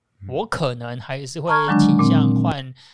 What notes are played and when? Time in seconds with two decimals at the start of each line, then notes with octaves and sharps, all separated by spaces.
1.47 A5 A#5 C#6 F6 G#6
1.67 D3 D#3 F#3 G#3 D4
1.99 A#2 C4